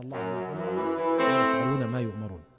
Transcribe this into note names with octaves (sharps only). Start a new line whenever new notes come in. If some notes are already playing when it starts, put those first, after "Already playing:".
F#2
F#2
F#2
E3
E3
A3 C4